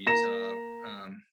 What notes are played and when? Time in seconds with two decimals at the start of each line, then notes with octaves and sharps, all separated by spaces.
0.06 A#3 A#5 A#6 E7